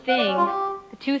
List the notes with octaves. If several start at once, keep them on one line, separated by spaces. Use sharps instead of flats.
F#5
D5
C#4
F4
G4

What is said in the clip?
thing, the two